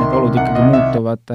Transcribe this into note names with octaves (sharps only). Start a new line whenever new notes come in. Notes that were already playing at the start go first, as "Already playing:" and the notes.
Already playing: C2 D#3 C6
C2 C6
C2 F#5
D#5
C2
E5